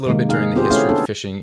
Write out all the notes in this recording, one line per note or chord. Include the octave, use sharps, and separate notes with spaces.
C3 D#3 G#3 A#3
D#4 G#4 F5
B3 C4 F4 G4 G#4 C5
A3 C#4 E4 G#4 F5
B3 D4 G#4 A4